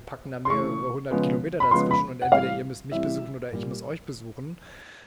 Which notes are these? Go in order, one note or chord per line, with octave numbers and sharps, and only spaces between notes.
C6
C#3 E3 A3 C#6
C#3 F3 G#3 B3
B5
C#3 F3 G#3 B3 C6
B5
F#5
A2 E3 G3 C4 F5
A2 E3 G3 C4 E5
A#2 G3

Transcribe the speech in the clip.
packen da mehrere hundert Kilometer dazwischen und entweder ihr müsst mich besuchen oder ich muss euch besuchen,